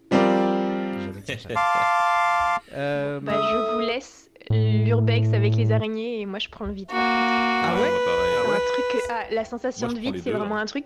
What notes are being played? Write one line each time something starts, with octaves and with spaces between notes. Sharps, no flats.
F3 G3 C4 F4 A#4 D5
F5 A5 C6 D6
A3 E5 D#6
A2
A#3 F#4
B4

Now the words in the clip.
mais jamais dire jamais. Euh, Bah, je vous laisse l'urbex avec les araignées et moi je prends le vide par contre. Ah ouais Moi pareil. Ah ouais un truc que- ah, la sensation Moi, de vide, c'est vraiment un truc